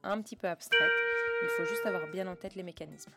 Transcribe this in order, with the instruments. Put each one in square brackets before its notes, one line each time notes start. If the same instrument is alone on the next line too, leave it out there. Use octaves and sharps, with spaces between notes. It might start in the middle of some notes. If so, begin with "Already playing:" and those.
[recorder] A#4 [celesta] G6 D7 F#7